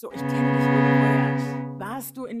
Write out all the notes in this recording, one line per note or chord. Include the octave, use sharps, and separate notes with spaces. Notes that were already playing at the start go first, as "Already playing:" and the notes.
C#3 B3